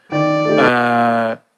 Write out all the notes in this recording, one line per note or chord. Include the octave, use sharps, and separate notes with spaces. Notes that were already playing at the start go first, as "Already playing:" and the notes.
D#3 D5
A3 D#4 G4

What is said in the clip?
eh,